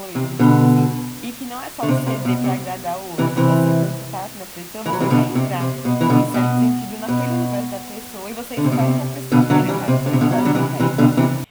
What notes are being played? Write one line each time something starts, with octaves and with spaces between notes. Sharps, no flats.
C3
B2 D3
D3
C3
C3
B2
C3
C3 E3
C3 E3
E3
F#3
C3 E3
B2 D3
C3
C3
B2
E3
B2 D3
B2
B2
D3
C3
B2
C3
B2 D3
D3 F#3
E3 G3
C3
D3
C3
B2 D3
F#3
G3
D3 F#3
C3 E3
C3 E3
B2 D3
C3 E3